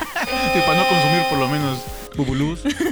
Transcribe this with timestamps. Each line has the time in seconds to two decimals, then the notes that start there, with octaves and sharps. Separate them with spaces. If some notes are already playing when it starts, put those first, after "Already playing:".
0.24 C4 D#6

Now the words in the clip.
digo, para no consumir por lo menos bubulús?